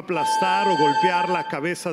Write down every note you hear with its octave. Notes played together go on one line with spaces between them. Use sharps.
A5 G6